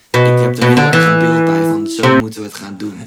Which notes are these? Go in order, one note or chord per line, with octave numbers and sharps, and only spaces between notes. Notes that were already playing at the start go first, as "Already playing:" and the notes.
B2
B2
D3
E3
C3